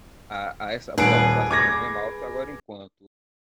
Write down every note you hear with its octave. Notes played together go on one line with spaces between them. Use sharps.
D#1 G#4 B4 D7
D6 G#6 A#6